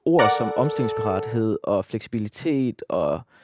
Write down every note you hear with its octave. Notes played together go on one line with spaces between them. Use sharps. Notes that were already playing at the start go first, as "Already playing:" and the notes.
A4 A#4 D5 F#5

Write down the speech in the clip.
ord som omstillingsparathed og fleksibilitet og